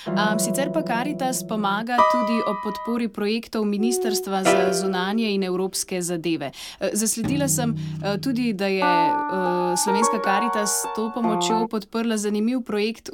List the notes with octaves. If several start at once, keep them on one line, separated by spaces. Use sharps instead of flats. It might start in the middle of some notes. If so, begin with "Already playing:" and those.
E3 F#3 G3 F4
D#5 B5 D6
F#4
F4 G4 B4 D5 E5 F5
F#2 D#3
D4
G#5
A#4
C#5
F#5
A5
F3
A4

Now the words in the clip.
Um, sicer pa Karitas pomaga tudi o podpori projektov Ministrstva za zunanje in evropske zadeve. E, zasledila sem uh, tudi, da je uh, slovenska Karitas to pomočjo podprla zanimiv projekt